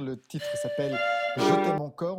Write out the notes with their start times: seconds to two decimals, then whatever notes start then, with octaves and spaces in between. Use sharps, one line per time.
0.40 D5
0.93 F5
1.38 G3 D4 F4 G#4 A#4